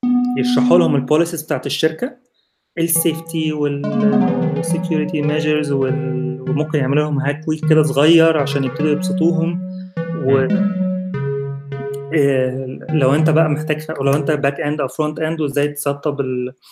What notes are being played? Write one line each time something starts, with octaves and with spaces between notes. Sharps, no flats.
B3
E3
G#3
A#3
G#3
B3
F#3
E3
D#3
E3
F#3
D#3
E3
C#3
D#3
D#3
D#3
C#3
D#3
E3
F#3
E3
G#3
F#3
C#3
C#3
D#3
D#3
C#3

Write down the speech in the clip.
يشرحوا لهم ال policies بتاعت الشركة ال safety وال security measures وممكن يعملوا لهم hack week كده صغير عشان يبتدوا يبسطوهم و. إيه، لو أنت بقى محتاج ولو أنت backend أو frontend وإزاي تسطب.